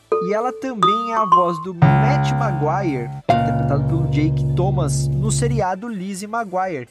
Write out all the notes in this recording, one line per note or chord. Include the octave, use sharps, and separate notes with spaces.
A4
D#6
C#6
C6
C#2
C#2 A#2 F5